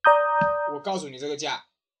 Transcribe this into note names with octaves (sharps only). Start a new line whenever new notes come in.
D5 A#5 D#6 G6